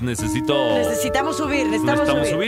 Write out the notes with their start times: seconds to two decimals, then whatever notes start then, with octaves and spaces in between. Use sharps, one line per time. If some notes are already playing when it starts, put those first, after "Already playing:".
0.19 D#4
0.51 D5
0.86 A4
1.20 F#4
1.53 D#4
1.88 D5
2.21 A4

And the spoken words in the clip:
Necesito. Necesitamos subir, necesitamos, necesitamos subir.